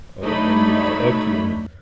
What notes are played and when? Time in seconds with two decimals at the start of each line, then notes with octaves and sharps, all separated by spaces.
0.22 F#3 A3 D4 D#4 C#5 B5